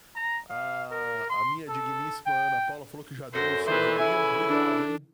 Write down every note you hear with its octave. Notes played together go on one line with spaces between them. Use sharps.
A#5
F5
A#4
C6
A4
G5
F#2 A4 C5 A#6
A#2 D#3 E3 B4 C5
C#3 E3 E4 G#5
D4